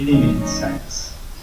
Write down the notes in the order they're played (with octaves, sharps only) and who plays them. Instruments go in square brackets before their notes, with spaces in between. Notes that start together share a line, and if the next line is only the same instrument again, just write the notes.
[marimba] D3 F3 A3 [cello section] C#4 D#4
[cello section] C#4 D#4